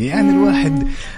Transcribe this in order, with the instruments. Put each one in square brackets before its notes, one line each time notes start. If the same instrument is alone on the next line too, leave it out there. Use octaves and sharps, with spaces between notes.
[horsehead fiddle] C#4